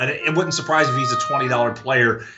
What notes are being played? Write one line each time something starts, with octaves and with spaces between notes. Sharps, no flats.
F4
D#5
D4